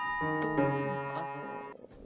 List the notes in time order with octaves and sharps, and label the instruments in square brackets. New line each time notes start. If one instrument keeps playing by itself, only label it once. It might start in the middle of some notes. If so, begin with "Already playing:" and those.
Already playing: [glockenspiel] G#5 B5 D#6 A#6 F7
[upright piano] D#3
C#3